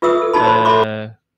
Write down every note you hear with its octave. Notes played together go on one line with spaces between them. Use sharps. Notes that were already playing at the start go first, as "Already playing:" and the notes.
F4 G#4 B4 E5 D#6 E6
A4
D#4 F#4 A5 B5
C5 B5 C6
A4 E5 B5 C6 D6